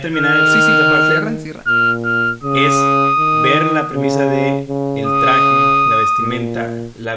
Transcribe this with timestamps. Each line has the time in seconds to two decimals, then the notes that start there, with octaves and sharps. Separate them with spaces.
0.16 D#3 F6
1.67 A#2 F6
2.05 F6
2.43 C#3 D#6
3.18 D#3
3.93 C#3
4.69 C#3
5.06 D#6
6.19 A#2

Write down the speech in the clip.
terminar Sí, sí. esta parte. Cierra, cierra. es ver la premisa de el traje, la vestimenta, la